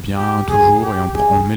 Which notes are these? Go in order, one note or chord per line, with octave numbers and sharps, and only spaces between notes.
G4
G#4
G4
G#4